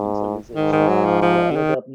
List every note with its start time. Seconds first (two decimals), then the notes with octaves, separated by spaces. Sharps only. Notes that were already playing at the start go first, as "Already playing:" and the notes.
Already playing: G#2
0.55 G#2 D#3
0.72 D#3
0.89 F#3
1.05 F3
1.22 F3
1.51 D3
1.56 D#3